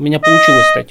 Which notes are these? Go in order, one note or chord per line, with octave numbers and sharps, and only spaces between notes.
D#5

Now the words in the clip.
меня получилось стать